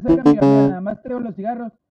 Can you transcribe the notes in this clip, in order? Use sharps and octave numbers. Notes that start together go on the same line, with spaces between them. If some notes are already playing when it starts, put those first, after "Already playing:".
E3
D3
C#3